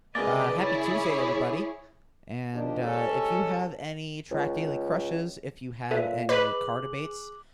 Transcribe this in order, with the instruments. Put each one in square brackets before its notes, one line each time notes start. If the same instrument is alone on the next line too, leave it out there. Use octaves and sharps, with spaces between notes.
[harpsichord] C#2 G#3 A#3 [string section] B4 D#5 [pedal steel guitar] D5
[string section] E4 G#4 C#5
[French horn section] D#2 A#2 F3 D4 G4 D#5
C3 G#3 C#4 G4 A4
[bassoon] C#2
[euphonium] A#2 [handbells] A4 B4 E5
[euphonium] G#4 [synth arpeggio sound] B4 [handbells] D#5 [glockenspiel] D6 F#6 F#7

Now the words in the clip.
Uh, happy Tuesday, everybody. And uh, if you have any track daily crushes, if you have any car debates